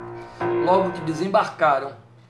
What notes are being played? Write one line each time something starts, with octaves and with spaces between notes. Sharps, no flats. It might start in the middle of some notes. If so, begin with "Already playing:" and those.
Already playing: A#1 A#2
A#1 A#2